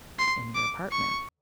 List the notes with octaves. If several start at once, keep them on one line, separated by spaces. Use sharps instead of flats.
C6
D6
C#6